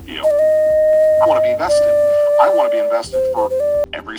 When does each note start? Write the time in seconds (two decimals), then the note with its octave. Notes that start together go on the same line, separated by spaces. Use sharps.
0.23 D#5
0.30 D5
0.39 D#5
1.68 D5
3.13 C5
3.36 C5
3.50 C5
3.60 D5